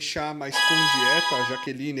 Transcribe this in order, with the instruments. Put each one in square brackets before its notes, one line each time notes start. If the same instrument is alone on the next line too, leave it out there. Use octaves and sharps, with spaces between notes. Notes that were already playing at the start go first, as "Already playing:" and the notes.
[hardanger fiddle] G#5 D#6 [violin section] B5 G#6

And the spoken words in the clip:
chá, mas com dieta. A Jaqueline